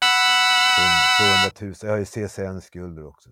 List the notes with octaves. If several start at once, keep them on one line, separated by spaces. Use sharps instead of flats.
F#5 B5 E6